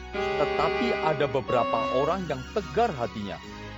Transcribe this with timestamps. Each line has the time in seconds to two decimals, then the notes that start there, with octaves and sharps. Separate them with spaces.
0.15 G#3 G4 G#4
1.49 C4 C#5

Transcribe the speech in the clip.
Tetapi ada beberapa orang yang tegar hatinya.